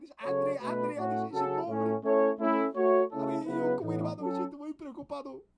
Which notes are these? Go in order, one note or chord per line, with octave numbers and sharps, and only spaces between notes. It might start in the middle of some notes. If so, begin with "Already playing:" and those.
C#3 F#3 C#4 A4 C#5
B2 A3 F#4 B4
A2 A3 C#4 F#4
C#3 F#3 C#4 A4
A2 A3 C#4
A3 C#4 E4 A4 C#5
A3 C#4 E4
A3 F#4 C#5
C#3 A3 C#4 E4 A4
C#3 F#3 B3 E4 B4
A2 E3 B3
F#3 C#4 A4